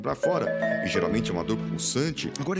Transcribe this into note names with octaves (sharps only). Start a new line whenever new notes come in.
E3 A3 E4 C#5
D#5
E5
D#5
A4
C#3 G#3 D#4 F#4